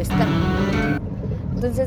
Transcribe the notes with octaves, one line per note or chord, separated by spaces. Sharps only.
F#2 D3
F#3
E3
F#3
G3
C#3 A3
D3